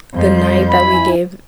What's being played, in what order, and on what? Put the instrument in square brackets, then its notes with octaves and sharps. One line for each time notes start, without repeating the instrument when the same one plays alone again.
[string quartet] F2 [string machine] G3 C6 G6
[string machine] E4 G#5 [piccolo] B5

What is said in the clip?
the night that we gave